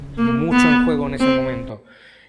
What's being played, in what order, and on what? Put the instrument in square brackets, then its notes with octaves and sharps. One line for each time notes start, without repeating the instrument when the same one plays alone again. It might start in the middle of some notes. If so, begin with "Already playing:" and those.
[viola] A#3
B3
C4